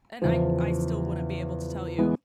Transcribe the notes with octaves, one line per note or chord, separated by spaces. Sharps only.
E2 C#3 F3
E3 G#3 B3 E4